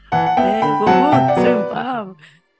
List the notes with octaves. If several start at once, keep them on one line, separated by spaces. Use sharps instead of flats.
E3 F#5 A5
F#5
B3 E5 G5
D3 G5 B5
F#3 C4 F#5 A5
C3 E5 G5
D5 F#5
F#3 B3
B4 D5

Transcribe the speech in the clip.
Eh, bum, bum, trim, pam.